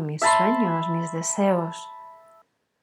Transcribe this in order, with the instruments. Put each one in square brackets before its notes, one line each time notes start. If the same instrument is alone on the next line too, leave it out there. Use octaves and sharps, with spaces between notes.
[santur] E5 A5 B5 C6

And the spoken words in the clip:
mis sueños, mis deseos,